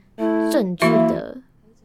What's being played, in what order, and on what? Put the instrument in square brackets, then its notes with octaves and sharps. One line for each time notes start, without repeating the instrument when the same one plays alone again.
[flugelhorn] A3 [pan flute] E4
[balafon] E3 F#4 E5 [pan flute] A#3 [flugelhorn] E4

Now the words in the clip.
政治的